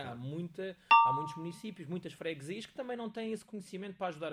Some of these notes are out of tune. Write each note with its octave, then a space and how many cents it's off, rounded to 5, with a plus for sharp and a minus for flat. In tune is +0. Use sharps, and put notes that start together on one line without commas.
A#5 -25 D6 +0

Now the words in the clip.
Há, muita, há muitos municípios, muitas freguesias que também não têm esse conhecimento para ajudar